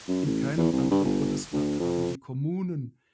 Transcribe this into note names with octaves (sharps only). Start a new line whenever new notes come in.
F#2
A1
E2
C2
G2
G1
D2
F2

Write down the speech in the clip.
In keinem anderen Bundesland haben die Kommunen,